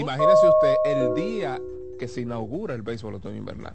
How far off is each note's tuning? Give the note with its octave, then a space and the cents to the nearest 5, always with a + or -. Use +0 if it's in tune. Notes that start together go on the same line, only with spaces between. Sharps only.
C5 +0 D#5 +0 C#6 -20
D#4 +0 F#4 +0 B4 +30